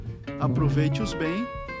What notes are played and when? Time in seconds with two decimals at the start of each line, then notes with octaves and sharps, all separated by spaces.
0.42 C3
0.49 B2
0.57 C#3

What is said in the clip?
aproveite-os bem,